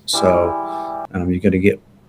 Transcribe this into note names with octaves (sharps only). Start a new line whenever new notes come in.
E3 G3 G#3 E4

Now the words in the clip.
So um, you're going to get